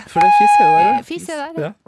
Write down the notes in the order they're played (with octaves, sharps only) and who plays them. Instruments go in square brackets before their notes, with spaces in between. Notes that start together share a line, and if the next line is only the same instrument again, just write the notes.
[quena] G#5